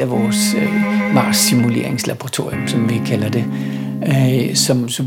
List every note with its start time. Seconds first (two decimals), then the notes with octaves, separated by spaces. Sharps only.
0.13 G#3 C5
2.53 C#3 F3 G#3 C4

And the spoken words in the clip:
af vores øh, Mars-simuleringslaboratorium, som vi kalder det, øh, som, som,